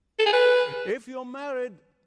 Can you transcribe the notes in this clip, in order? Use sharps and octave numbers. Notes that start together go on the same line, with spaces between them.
A4
G#4
B4